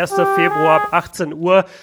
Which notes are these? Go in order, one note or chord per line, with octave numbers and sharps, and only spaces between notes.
G4
G#4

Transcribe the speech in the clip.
1. Februar ab 18 Uhr.